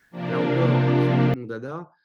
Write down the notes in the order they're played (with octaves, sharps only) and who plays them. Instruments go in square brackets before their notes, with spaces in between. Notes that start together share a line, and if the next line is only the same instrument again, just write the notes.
[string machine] C3 F3 A#3 D4